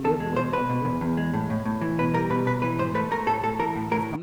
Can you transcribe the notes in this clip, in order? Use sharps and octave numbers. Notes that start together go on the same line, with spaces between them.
E2 A4
G#3
B2 C5
B2 B4
B2
E2
E2
G#3
A2
A2
A2
E3
B2 B4
G3 A#4
B2 B4
B2 B4
E3 B4
G#2 C5
A3 B4
A3 A#4
A2 A4
A2 A4
E3 A#4
A2
A2 A#4